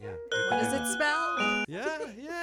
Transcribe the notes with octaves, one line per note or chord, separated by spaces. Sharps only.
A#4
A#4 C5 F#6 G7
A#3 B4 F#5 G#5
D#6
G#3 B3 F#6 D7 F7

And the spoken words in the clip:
Yeah. we What could does do it that. spell? Yeah,